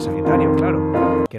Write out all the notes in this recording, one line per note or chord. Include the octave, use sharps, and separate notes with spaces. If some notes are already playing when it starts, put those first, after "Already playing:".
Already playing: F2 D#3 A#3 F4
F2 D#3 A#3 F4
F2 D#3 A#3 F4